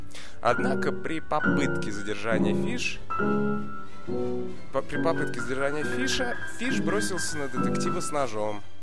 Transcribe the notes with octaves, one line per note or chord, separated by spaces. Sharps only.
F6
B2 G3 A#3 F#6
F#6
F2 D3 F3 A#3 C#4 F6
F2 C#3 E3 G3
E6
C#3 E3 G#3 F6
A2 F#3 B3
C#3 F#3 A#3 C#4 G6
F#6
F6
F6
A2 F#3 B3 G6
G#6
G6
G#6
G6
G#6
G6
G#6
G2 D#3 G#3 G6
G#6
G6
G6
F#6
F2 D3 G3 B3 E6
E6